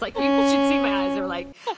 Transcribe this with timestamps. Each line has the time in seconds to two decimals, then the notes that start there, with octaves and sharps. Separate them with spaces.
0.17 C#4